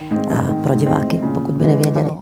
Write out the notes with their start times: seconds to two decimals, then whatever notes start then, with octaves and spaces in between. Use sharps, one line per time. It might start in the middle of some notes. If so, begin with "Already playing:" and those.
Already playing: D#3
0.11 G#2 G#3 C4
0.30 G2
0.48 G#2 D#3
0.73 G#2
0.85 G#2 G#3 C4
0.98 A2
1.16 A2
1.22 A#2 C#3
1.60 E3 G#3